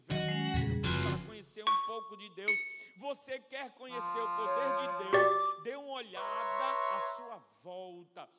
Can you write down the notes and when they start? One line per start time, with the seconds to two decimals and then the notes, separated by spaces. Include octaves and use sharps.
0.11 D#3 F#3 F#4 D#5
0.28 G#3 C#4
0.54 E2 A#2 C#3 G3 G#4
0.84 F#1 C#2 F3 C4 F4 F#4
1.67 C#6
2.48 C#7
3.91 F3
4.46 C#5
5.13 F#4 G4 D5 D6
6.17 B4 C#5 E5 A#5 C6 C#6